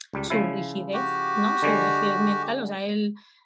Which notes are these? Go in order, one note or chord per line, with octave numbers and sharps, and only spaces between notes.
C#2 G3
C#3 F3 E4
F#4 G4
D3 G3 G#3